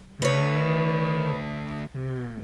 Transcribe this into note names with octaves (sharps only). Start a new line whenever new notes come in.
D2 B4 C#5